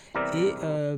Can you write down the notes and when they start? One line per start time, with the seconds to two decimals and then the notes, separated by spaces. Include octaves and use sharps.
0.15 E2 C3 G3 A#4 D5 E5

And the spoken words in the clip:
Et euh,